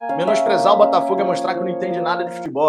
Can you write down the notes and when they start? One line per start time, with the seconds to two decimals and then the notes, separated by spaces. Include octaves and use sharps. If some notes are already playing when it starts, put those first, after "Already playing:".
Already playing: A#3 G#5
0.09 C#4 F5
0.27 E5
0.46 A#3
0.82 C#4
1.18 F3 C#5
1.54 F3
1.90 F3
2.27 F4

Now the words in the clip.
Menosprezar o Botafogo é mostrar que não entende nada de futebol.